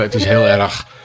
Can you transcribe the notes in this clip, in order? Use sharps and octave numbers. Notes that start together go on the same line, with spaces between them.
B4
D4
D5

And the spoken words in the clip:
Het is heel erg